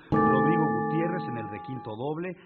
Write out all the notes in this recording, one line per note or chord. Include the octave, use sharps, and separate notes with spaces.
D#3 A3 C4 G#5 D6 A6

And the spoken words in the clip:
Rodrigo Gutiérrez en el requinto doble,